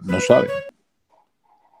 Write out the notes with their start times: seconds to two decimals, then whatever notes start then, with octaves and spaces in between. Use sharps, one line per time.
0.09 B4
0.28 B4
0.48 C#5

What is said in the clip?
No saben.